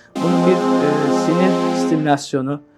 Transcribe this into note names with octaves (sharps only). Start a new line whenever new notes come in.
F3 G#3 C4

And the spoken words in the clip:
Bunu bir e, sinir stimülasyonu